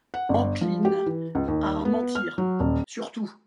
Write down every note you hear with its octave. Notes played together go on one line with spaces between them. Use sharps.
F#5
G1
F3
G4
E3
C#2
D#2
B3
F6
F#3
D#1